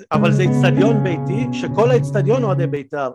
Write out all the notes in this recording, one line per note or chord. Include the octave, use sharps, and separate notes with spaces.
C#3 G#3
C#3 B3
C#3 C#4
B2
B2
C#3
C#3
C#3 C#4